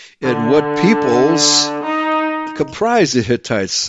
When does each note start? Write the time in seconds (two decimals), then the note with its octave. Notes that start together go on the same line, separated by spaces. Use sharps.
0.24 D3
1.84 D#4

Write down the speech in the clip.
and what peoples comprised the Hittites.